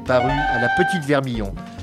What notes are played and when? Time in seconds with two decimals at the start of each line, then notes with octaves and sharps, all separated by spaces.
0.11 D#5
0.20 F#5
0.28 A5
0.37 G5